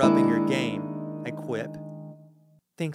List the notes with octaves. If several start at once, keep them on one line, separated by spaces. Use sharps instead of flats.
D#3 G#3 A#3 D4 E4